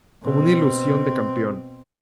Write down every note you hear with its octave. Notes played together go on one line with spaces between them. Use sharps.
B2 C4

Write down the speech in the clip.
como una ilusión de campeón.